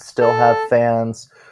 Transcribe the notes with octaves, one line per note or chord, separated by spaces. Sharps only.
A4